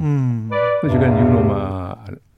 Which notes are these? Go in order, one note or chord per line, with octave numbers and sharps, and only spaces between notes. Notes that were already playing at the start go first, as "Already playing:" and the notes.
B4 D5
E2 G2 C3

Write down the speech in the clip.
음. 그래서 제가 유노마를